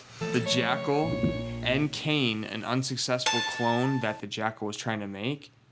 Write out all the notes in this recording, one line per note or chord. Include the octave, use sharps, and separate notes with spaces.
E3 F3 A3 A4
C#5
A#1 A#2 A#3
A5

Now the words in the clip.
The Jackal and Kaine, an unsuccessful clone that the Jackal was trying to make,